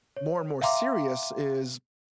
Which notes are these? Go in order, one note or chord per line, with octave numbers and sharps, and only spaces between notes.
C#5
E5 F5 G5 A#5 C6 D6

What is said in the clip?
more and more serious is